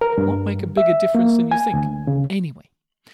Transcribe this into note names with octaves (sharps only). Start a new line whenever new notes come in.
A#4
G2
E5
A#3
G#5
D2
C#3